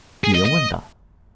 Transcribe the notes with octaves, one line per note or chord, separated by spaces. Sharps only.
G#4
D#5
D#5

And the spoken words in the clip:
女人问道